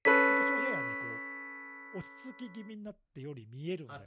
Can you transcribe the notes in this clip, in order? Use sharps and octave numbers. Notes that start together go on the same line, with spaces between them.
C#4 A4 B4 B6